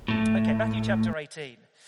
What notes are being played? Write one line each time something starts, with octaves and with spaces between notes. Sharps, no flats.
A2 A3